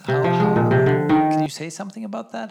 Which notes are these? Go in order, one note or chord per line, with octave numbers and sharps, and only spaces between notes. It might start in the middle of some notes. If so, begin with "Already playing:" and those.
C3
F3
G#3
A#2
C3
D3
D#3